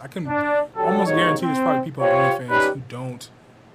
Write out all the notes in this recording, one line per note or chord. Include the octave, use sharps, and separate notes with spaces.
D4
D3 F#3 G4 A4
D#2 G#2 B2 D#4 C#5
C4
F4 G4 C5 C#5
G3 C#4 D#4 G4 B4